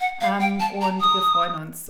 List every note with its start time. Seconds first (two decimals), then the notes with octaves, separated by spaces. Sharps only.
0.01 F#5
0.21 F5
0.40 G5
0.60 A5
0.81 A#5
1.01 D#6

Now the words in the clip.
Ähm, und wir freuen uns.